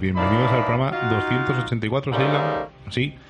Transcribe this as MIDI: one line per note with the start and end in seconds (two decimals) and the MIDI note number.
0.16 0.77 45
0.16 0.77 52
0.16 0.77 58
0.16 0.77 62
0.16 0.77 63
0.16 0.77 83
0.92 1.66 63
0.92 1.66 65
0.92 1.66 66
2.12 2.61 44
2.12 2.61 49
2.12 2.61 55
2.12 2.61 57
2.12 2.61 58
2.12 2.61 63